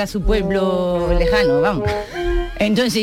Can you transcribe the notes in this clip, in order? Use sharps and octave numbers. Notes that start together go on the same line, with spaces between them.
G3
F3
B4
G#3
F4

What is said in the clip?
a su pueblo lejano, vamos. Entonces